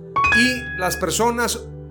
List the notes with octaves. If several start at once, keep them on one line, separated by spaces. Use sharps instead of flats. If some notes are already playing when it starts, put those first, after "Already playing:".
C#6
D#7
G#6